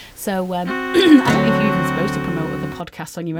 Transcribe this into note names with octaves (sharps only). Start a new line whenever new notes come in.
C4 F#4
D2 D3 F#3